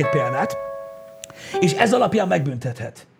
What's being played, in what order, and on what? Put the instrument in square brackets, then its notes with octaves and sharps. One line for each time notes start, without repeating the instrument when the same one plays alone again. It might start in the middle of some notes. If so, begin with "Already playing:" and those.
[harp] C#5 E5 A5
G4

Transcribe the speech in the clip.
egy példát. És ez alapján megbüntethet.